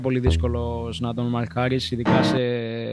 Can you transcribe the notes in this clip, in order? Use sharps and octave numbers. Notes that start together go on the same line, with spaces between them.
E2
B1 A2 D#3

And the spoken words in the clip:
πολύ δύσκολος να τον μαρκάρεις, ειδικά σε,